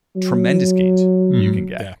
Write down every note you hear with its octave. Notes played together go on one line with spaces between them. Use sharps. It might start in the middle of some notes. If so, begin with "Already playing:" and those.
F#3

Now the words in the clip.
tremendous gains you Mhm. can get Yeah.